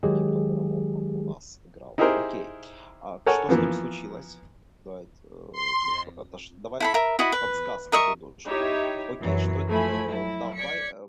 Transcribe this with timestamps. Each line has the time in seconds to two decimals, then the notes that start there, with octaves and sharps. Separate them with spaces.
0.03 D#3 F#3 G#3 G4 G#4
1.98 D#4 E4 G4 G#4 A#4 C5
3.26 A4 A#4 C#5 F#5 G#5
3.49 E3 F3 A#3 B3
5.53 C6
6.80 E4 A4 B5
6.94 A#4 E5
7.19 E4 F#4 D#5 B5
7.32 B4
7.92 A#4 D#5 E5 C#6
8.46 D#4 E4 G4 C#5 E5
9.18 F#2 E3 F#3
9.68 F3 A3 E4 G#5 B5
10.07 F#3 E4
10.55 D5 G#6 B6 C#7